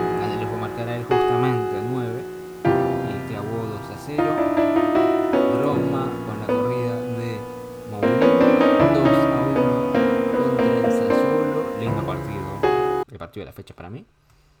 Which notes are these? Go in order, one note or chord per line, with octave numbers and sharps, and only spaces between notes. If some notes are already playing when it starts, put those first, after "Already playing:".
Already playing: A#1 G#2 E3 F#4 G#4
F#4 G#4
F#1 E2 C3 E3 F4 G4
D#4 F4
D4 E4
D4 E4
D#4 F4
E4 F#4
B3 C#4
A#1 A#2
B3
A#3 C4
B3 C#4
C4 D4
C#4 D#4
C#2 C#3 E3 D4 E4
C#4 D#4
B3 C#4
A#3 C4
B3
A#3 C4
A#3 C4
C4 D4
C#2 C#3 E3
F#4 G#4